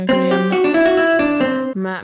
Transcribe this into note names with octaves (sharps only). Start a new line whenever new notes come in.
C4
G4
F#4
D4
E4
F#4
E4
D4
C4